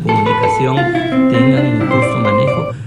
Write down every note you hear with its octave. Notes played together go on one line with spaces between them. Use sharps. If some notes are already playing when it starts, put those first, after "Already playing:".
Already playing: E3
A4
B4
A4
F4
E4
C4
C4
D4
C3 G3 E4
C5
D5
C5
D5